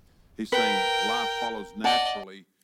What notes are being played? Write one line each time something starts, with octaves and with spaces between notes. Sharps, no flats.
A#4 B4 G5
D5 D#5 F#5 A5